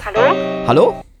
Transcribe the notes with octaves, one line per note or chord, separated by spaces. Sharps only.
C3 F#3 D#4